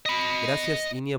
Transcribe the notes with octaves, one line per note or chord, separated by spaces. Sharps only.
D#5 B5